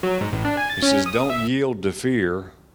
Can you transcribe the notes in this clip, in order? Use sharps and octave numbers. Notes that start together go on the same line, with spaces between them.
F#3
G#2
A1
D4
G#5
A6
C#4
D#6
E5